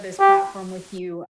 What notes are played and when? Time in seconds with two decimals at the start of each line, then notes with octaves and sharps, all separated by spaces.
0.19 G4